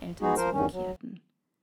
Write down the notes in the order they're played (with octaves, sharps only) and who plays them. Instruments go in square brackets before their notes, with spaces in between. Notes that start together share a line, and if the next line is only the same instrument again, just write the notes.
[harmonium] G#3 B3 D#4 F#4 G#4
F3 A#4 C5
E2 G2 D#3 C#4
F#3